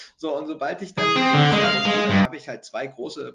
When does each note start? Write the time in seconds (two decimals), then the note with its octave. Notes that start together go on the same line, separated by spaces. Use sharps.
0.98 G#4
1.16 C4
1.33 D3
1.53 G#3
1.64 F5
1.85 G#3
2.10 G2